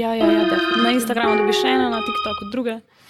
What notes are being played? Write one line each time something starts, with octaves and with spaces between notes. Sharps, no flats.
E4 F4 D#6 G6
F#4 G#4 D7
D#6